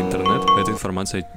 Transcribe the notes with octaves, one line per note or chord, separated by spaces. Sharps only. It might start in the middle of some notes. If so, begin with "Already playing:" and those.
Already playing: F#2 E3 B3
C#6
C#6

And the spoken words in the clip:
интернет, эта информация